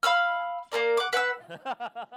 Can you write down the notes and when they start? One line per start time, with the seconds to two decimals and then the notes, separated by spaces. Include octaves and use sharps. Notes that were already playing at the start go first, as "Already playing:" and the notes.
0.03 F5 B5 E6 F6
0.72 A#3 C4 A#4 D5
0.97 F#5 D6
1.13 B4 F#5 D6 E6